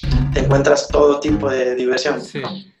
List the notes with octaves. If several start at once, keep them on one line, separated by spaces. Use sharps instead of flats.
C#3
B2
C#3
E3
C#3
C#4
B3
G#2